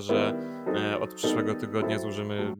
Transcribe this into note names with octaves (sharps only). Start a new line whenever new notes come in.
D#3 G3 B3 E4
F#3 C4 D#4 A4
D#3 G3 B3 D#4 A4
F#3 C4 E4 A4
A2 F#3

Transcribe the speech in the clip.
że od przyszłego tygodnia złożymy